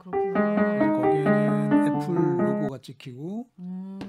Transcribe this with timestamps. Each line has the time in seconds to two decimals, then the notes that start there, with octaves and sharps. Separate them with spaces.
0.13 G4
0.35 G#3
0.57 G#3
0.80 D#4
1.03 G4
1.26 G#3
1.48 G#3
1.71 D4
1.94 D3
2.16 F3
2.39 G#3